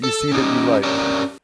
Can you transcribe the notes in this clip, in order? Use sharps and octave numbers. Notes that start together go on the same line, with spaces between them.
A4
C#4 D#4 G4
C#4 D4 G4 A#4 C#5 D5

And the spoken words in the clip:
you see that you like?